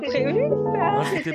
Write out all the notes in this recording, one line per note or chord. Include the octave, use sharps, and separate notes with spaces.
B4
D3 G#3 B3 E4 A4
A4
G#4 B4
F5 A5
G#5 B5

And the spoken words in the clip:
prévu ça. Non, c'était